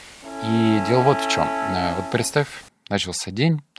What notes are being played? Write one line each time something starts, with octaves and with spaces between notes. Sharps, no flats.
C#4 E4 A4